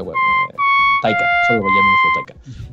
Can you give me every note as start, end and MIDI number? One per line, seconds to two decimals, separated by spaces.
0.15 0.43 84
0.60 1.00 85
1.08 1.56 77
1.64 2.21 84